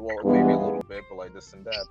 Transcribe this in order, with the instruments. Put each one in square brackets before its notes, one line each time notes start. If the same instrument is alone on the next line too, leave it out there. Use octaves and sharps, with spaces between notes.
[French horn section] G2 E3 G#3 B3